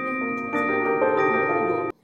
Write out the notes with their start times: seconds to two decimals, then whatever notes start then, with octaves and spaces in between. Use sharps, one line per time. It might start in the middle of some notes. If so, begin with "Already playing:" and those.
Already playing: A#3 C4 D#6 A#6 D7
0.21 A#3
0.53 A#3 D4 D#6 A#6 D7
0.68 G4 A#4
0.84 G4 A#4
1.02 A4 C5
1.17 G4 A#4 D#6 A#6 D7
1.33 G4 A#4
1.49 F4 A4